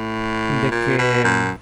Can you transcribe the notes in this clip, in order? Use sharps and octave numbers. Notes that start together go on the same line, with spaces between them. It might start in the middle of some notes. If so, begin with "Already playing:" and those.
Already playing: A2
A#2
B2
F#2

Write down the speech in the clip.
de que